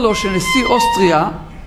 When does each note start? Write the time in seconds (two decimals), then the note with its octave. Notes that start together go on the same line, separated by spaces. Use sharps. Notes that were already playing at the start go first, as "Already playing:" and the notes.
0.10 C6
0.43 C6
0.77 A#5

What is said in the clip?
לו שנשיא אוסטריה